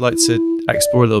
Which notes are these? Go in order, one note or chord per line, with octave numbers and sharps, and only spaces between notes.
E4
D5